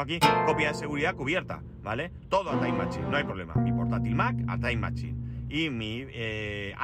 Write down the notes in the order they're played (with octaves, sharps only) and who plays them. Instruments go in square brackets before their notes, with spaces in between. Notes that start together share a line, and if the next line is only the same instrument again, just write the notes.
[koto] B2 F3 A3 F4 A#4 C5
[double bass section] B2 E3 F3 B3 C4
E2 C3 G3
[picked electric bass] B2 A#3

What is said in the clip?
aquí, copia de seguridad cubierta, ¿vale? Todo a Time Machine, no hay problema. Mi portátil Mac a Time Machine y mi eh,